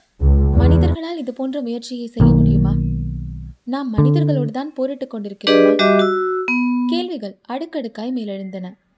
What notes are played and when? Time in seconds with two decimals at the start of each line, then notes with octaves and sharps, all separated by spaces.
0.21 C#2
0.54 E2
2.20 B1 D#3 A#3
3.98 D3
5.47 D4 G4 G#4 B4 D5 D#5
5.79 G3 F#4 G4 D#5 E5 D6
5.99 F#4 E6
6.48 B3